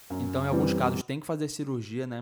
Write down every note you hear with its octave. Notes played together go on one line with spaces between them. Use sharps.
F#2
E3 G3 C4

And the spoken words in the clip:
Então, em alguns casos, tem que fazer cirurgia, né?